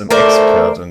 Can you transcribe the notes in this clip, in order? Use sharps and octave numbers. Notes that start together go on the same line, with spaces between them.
A3 A#4 C5 D5